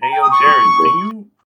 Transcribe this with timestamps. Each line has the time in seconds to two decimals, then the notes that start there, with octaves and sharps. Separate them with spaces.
0.02 A#5
0.12 G5
0.22 D#6
0.31 C#6